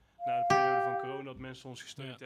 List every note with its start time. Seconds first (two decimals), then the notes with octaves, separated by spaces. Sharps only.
0.20 F5
0.50 G4